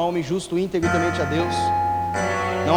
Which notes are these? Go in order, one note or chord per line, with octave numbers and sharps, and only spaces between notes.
F#2 D#3 F3 A3
F2 G#5
G2 F#3 D4 B5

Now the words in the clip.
há homem justo, íntegro e temente a Deus. Não